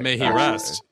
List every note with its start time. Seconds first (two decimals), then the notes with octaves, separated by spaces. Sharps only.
0.25 E4 A5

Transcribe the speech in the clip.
May he actually. rest.